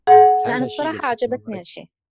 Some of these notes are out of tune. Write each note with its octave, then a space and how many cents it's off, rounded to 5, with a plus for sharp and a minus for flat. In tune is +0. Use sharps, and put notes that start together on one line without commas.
G#4 +35 F#5 +0